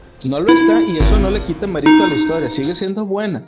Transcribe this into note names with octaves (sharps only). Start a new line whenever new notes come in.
E4
G#1
D#4